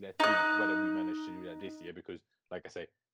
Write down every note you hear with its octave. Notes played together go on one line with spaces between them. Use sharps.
D#4 F#6